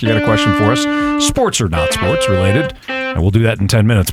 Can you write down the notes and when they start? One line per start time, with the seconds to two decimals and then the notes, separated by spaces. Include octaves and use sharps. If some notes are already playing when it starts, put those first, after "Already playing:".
0.06 D4
1.76 C4
1.90 A3
2.03 C4
2.89 C4